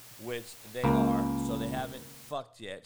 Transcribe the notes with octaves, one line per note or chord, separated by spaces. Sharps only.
C#2 A#3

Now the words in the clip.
which they are. So they haven't fucked yet.